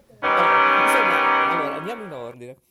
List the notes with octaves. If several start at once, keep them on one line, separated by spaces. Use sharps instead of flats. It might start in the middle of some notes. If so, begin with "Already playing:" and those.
D#3 G3 B3 C#4 D#4